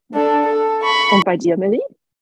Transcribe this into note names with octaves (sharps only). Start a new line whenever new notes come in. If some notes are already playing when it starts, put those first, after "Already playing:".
D4 A4
A4
B5 C#6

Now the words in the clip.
Ja. Und bei dir, Millie?